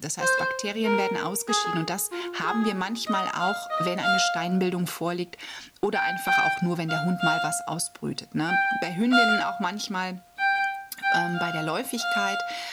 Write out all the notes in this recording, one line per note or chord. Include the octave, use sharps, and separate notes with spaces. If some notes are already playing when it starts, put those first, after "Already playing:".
C5
A#4
G#4
F4
G#4
D#5
F5
D#5
F5
G5
G5
F5
F5
G5
F5
G5
G5
F5
F5